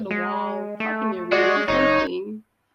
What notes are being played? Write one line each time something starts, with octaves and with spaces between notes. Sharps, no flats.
G#3
A3
G#3 F#4 D5
F#1 D#4 C#5